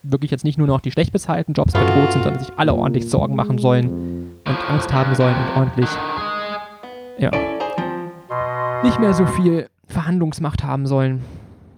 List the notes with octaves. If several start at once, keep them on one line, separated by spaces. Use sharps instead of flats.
G2 A3 B3 C#4 F4 F#4
A#2
G#3
F2
A2 F3
G2
F2 C3
D3 D#3
G#4 D#5
B3
C#4 E4 A4 D5
G#4 C5 A#5
F3 C4
B2 D#5 C6